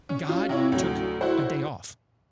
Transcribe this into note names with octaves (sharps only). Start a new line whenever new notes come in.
C#4
F4
C3 E4 C#5
D2 F#3
E4 F#4 C5